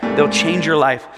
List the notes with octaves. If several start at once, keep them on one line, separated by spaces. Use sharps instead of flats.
G#2 C3 G#3 A3 A#4 D5